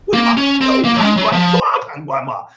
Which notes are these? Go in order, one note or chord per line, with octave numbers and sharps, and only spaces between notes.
A#3
C#4
C4
A#3
F#3
G#3
F#3
F3